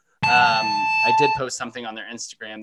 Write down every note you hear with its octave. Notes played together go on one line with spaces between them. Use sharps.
A5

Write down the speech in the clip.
Um, I did post something on their Instagram.